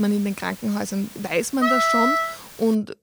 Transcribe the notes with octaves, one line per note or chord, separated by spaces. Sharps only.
E5